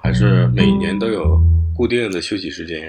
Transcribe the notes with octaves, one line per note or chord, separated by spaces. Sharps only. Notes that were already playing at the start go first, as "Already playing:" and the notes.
B1
G3
E2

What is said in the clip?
还是每年都有固定的休息时间？